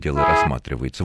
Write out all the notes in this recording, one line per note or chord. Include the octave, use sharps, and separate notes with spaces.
E4 G#4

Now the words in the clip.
дело и рассматривается.